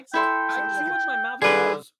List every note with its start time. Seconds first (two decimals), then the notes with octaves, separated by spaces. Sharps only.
0.14 E4 A4 G5 C6
1.42 D3 G3 G#4 B4